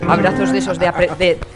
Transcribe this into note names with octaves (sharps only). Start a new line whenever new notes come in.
F3
G#3
G3
D3
C4